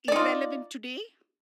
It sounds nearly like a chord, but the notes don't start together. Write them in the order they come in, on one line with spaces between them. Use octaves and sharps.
D5 D#4 F4